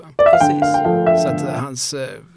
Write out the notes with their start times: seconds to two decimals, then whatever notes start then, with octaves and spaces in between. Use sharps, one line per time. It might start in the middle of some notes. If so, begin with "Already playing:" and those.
0.19 D5
0.26 E5
0.33 F5
0.41 D3 G5
0.62 F5
0.74 G5
0.85 F3 A3 F5
1.06 E5
1.28 D3